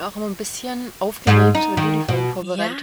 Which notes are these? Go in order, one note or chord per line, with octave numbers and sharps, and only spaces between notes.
G#2
D#4
D#3
B2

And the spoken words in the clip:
auch immer ein bisschen aufgeregt, wenn du die Folge vorbereitet